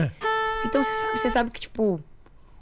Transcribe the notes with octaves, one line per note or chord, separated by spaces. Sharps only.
A4
A4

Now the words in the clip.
né? Então você sabe, você sabe que, tipo,